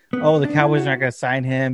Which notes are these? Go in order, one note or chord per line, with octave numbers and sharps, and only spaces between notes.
B3
D4
E4
F#4